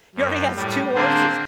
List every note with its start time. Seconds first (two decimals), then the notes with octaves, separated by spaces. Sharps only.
0.15 F#2
0.56 A2 G3
0.95 D3 A#3 C4 D4 G#4 C5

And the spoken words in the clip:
He already has two horses.